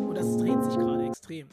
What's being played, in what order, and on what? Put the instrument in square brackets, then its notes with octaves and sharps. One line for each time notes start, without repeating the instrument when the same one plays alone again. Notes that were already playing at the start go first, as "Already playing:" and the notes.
Already playing: [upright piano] G#3 C4
A#2
C4
F4